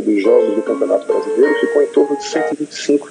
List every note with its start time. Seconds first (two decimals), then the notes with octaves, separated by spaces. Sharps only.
0.24 A4 C5
0.67 C#4
1.09 A4 C5
1.43 A#4 C#5
1.97 G#4
2.32 A#4 D#5 F#5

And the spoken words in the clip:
dos jogos do Campeonato Brasileiro ficou em torno de 125,